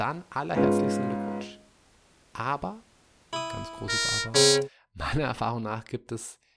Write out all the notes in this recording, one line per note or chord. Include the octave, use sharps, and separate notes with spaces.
G#2 B3 C#4 F4
E4 D#6
A#4
C#3 C4 C#4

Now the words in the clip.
Dann allerherzlichsten Glückwunsch. Aber, ganz großes Aber, meiner Erfahrung nach gibt es